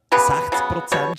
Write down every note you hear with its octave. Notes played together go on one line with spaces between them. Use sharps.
C#3 F#3 B3 G4 B4
C#3 F#3 B3
B2 G3 C#5